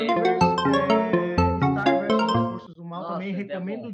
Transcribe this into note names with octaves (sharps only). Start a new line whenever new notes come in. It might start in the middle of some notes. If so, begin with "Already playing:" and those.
Already playing: A3
F4
F3
F#4
F2 A4
C5
C#3
C#5
A3 A#4
F3
F2 A4
C#3 F#4
C#4 F4
A3 C5
A#4
C5
A#2